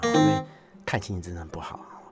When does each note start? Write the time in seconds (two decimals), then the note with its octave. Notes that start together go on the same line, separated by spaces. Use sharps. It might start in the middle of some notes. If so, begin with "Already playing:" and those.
0.03 A#3
0.14 D#3 C4